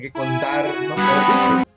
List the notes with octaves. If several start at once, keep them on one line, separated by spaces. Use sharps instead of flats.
E4 G#5
F#4
G2 B3 F#5 B5 G#6
C4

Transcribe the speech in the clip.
que contar, no, mejor dicho.